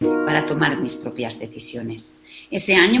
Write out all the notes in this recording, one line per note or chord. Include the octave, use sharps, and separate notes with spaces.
B3 D#4 F4 F#4 A#4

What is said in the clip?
para tomar mis propias decisiones. Ese año